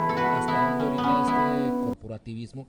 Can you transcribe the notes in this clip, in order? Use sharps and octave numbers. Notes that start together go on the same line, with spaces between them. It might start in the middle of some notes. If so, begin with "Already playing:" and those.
Already playing: E2 E3 A3 E4
A4
F#4 B4
B3 E4
C#4
B3
C#4
B3 E4